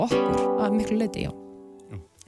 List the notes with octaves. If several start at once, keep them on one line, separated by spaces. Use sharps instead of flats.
G3 B3 C#4